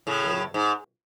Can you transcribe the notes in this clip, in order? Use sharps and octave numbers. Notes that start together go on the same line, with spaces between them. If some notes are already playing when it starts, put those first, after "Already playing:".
A2 C#3
G#2